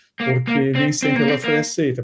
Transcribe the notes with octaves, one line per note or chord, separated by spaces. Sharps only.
A#3
A#3
C4
C4
A#3
C4
A#3